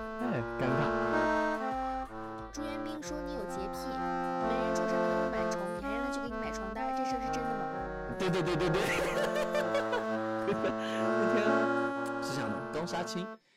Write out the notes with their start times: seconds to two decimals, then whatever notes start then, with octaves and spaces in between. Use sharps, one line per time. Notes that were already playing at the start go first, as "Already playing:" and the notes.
Already playing: A3
0.19 A#2
0.65 A3
1.12 D#4
1.60 C4
2.07 A2
2.53 A2
3.01 F3
3.47 C4
3.95 F3
4.41 A3
4.88 F3
5.35 F3
5.82 C#4
6.29 A3
6.76 C4
7.24 D#3
7.70 F#3
8.17 D#3
8.65 F3
9.12 A3
9.58 A2
10.06 A2
10.52 A3
10.99 A#2
11.47 C#4
11.94 A#2
12.41 A3
12.88 A3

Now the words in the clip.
哎，尴尬。朱元斌说你有洁癖，美人柱上面都是螨虫，你还让他去给你买床单，这事儿是真的吗？对对对对 对，那天是这样的，我刚杀青，